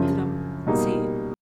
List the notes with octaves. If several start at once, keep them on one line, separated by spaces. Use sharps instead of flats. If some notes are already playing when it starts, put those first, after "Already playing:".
Already playing: F#2 C#3 F3
B2 G3 A#3 D#4